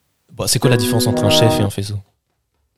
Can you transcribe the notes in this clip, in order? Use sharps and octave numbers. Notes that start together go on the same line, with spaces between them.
B3 F#4 G#6
D#3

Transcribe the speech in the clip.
bah, c'est quoi la différence entre un chef et un faisceau?